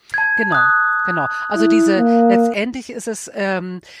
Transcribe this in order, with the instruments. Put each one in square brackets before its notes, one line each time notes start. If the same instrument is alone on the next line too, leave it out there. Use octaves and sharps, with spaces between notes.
[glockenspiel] A5 G#6
D#6 F#6
[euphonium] E4
A#3